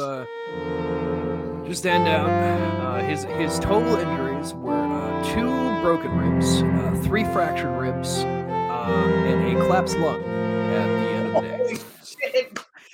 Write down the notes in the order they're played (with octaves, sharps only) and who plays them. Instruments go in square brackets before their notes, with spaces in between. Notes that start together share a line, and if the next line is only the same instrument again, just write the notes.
[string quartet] A#4
E2 D3 F3
G2 F3 A4
F4
E4
G4
F2 E3 G3 A#4
E4
F2 D3 G3 D4
E4
F2 C3 E3 G3
F4
F2 C3 F3
G4
A4
F2 E3 G3 A#4
C5
A#4
A2 F3 A#4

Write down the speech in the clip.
uh just to end out uh his his total injuries were uh two broken ribs uh three fractured ribs uh and a collapsed lung at the end of the day shit!